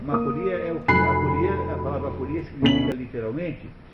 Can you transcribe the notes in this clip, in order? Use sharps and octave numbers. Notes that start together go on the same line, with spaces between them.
A#3 D#6
F1 F#3 G#5 B5 F#6 C7
D2 B2 C#4 B6 F#7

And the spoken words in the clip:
Uma aporia é o quê? Aporia, a palavra aporia significa literalmente